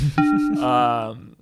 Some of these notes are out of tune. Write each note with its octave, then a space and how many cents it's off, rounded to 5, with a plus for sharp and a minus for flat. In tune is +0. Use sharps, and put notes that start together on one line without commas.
D4 +20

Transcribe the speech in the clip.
А,